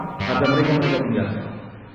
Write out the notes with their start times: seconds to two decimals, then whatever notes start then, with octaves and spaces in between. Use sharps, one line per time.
0.20 G2
0.46 D5
0.64 E2
0.82 F3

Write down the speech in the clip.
harta mereka mereka tinggalkan.